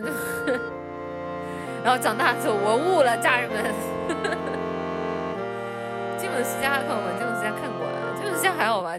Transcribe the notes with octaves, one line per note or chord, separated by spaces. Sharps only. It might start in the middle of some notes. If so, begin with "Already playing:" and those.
Already playing: F2 D3 F3 A#4
C5
C3 F3 A#3
D5
D#5
D#5
F5
D5
F2 D#3 A3 C5
A#4
C5
C5
A4
G4
A#2 G3 A#3
C5
D5
D#5
C3 F3 A3 F5
D#5
D5
A#4
C5
A#4
A4